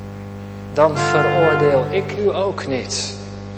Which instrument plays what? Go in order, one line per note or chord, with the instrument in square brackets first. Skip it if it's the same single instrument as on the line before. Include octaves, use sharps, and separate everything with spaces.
[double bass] D3 [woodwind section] F4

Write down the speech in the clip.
Dan veroordeel ik u ook niet.